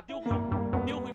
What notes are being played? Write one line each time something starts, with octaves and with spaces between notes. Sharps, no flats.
E4
A#3
G2
G2 G3
A#3
F#2 B3
B3